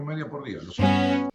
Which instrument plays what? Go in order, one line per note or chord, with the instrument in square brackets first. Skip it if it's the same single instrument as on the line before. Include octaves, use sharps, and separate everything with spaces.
[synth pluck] G2 G3 [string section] B3 C#4 F#4